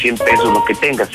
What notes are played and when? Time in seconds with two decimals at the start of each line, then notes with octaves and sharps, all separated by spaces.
0.20 C#5
0.30 A#5
0.39 A#4
0.48 A#5